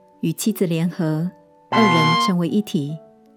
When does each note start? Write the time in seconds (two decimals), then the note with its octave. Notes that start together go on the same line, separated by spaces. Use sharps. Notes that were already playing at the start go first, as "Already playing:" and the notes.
1.72 B2 A#3 C6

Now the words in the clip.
与妻子联合，二人成为一体。